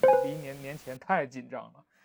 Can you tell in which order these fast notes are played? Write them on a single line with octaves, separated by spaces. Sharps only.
C5 G#5 B4